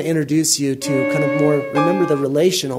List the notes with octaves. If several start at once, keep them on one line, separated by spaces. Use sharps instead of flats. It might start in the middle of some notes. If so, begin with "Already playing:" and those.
D4 C#5
D4 C5 G#5 D6